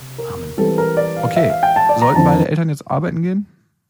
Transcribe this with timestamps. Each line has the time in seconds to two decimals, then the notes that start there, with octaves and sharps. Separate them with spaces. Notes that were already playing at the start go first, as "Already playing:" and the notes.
Already playing: C3
0.18 A#4
0.57 E3 G3 C4 E4 A4
0.78 A#4
0.97 D5
1.16 F5
1.36 E5
1.50 F5
1.63 G5
1.76 A5
1.89 D5
2.02 A#5
2.15 F2 D3 F3 C4 E4 A5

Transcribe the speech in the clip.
Amen. Okay, sollten beide Eltern jetzt arbeiten gehen?